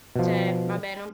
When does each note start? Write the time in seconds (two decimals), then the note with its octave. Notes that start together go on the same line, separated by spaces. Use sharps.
0.16 B2 F3